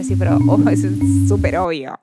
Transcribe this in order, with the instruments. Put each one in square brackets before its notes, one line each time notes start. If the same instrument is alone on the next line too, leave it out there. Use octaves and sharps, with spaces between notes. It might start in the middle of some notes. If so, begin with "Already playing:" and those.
Already playing: [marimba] C4
[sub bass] G2
[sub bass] A#2 [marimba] D4
[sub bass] A#2 [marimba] C#4
[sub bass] A2 [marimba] D4
[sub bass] G2 [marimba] C#4
[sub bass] E2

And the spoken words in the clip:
decir, pero oh, es súper obvio,